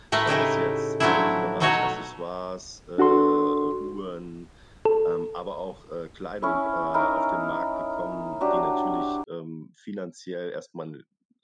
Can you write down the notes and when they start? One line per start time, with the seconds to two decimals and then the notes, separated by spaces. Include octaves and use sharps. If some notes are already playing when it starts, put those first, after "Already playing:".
0.12 A2 A3 A#4 B4 A5
0.27 C#3 D#4 E4 G4
1.00 F3 F#3 A3 C#4 D4 E4
1.60 B2 F#3 A3 D#4 F#4 C#5
2.98 D4 F#4 A4 C6
4.85 A4
6.43 C#4 E4
6.94 D#4 E4 A#4
8.41 F#3 D4 G4